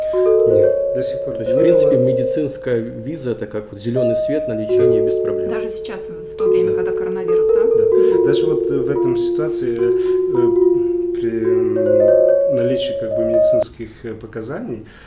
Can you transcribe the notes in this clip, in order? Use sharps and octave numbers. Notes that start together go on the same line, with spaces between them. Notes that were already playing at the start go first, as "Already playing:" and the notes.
Already playing: D#5
F#4
A4
A#4
C5
C#5
C5
A#4
C5
D#5
F#4
A4
A4
F#4
A4
A#4
A4
F#4
F4
F4
F#4
F#4
F4
F#4
F4
F#4
C#5
C5
D#5
C#5
C#5
D#5
D#5